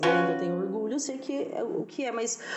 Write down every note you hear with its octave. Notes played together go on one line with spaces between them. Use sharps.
C#4 F4 F#4 B4